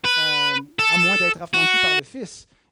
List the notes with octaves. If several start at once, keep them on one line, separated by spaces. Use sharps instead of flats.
B4
A4
F#4